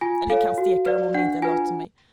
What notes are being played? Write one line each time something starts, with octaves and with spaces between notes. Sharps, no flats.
F4 G#5
A4 C#5 F5
F#4
B4 D5
D4 F#5
F4 B4 G#5